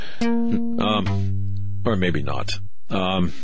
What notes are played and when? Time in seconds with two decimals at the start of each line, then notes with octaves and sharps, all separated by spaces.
0.21 A#3
1.06 G2